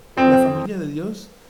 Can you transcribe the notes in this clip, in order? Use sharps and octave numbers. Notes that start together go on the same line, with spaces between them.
F2 C4